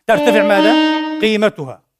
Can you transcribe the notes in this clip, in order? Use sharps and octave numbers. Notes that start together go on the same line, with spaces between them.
D4
D#4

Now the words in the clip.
ترتفع ماذا؟ قيمتها